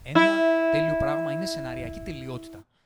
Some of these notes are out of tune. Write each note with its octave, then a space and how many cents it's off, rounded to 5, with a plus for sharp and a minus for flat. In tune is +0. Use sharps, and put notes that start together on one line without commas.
E4 -10